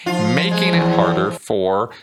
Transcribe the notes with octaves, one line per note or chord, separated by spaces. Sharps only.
F3 F4
G#3
E2